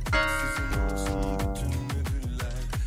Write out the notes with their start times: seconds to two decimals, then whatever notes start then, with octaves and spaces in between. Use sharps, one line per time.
0.13 D#4 C#5 F#5 F6 C7
0.69 G#1 G2
1.61 B2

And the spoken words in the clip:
Sizin olsun bütün ödüller